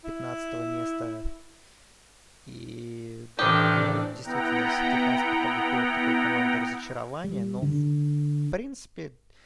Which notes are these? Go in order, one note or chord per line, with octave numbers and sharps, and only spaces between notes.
E4
A1 D#3 D4 G4 A4 C5 D#6
B3 E4 F#5 G5 A#5
G3
D3